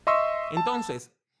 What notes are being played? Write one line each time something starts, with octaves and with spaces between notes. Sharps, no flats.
D#5 E5 C6 C#6 E6
A5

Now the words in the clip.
Entonces,